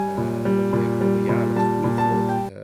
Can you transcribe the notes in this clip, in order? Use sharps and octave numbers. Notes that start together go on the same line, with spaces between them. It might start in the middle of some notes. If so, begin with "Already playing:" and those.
Already playing: G3 G#5
A#2
G3
A#2
G3
A#2
G3 A5
A#2
A5
G3
G5